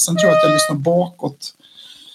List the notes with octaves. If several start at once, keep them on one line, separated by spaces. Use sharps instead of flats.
D#5